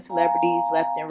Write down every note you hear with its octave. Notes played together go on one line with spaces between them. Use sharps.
F5 G#5 A#5